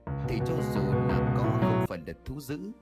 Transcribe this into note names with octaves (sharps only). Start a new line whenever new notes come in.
C#2
B2
B2
G#3
C#2
B2
C#2
B2
A2
F#3